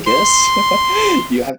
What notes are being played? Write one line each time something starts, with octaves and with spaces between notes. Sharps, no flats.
C6